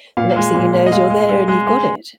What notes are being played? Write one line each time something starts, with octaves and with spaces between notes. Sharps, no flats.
A#2 F5
G#3
A#2
A#2
D#5
G#3 F5
G#3
G#3
G#3
G#3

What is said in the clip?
the next thing you know is you're there and you've got it.